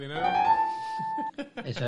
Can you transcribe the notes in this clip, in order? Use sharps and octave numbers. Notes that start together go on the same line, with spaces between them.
F#5
G5
G#5
A5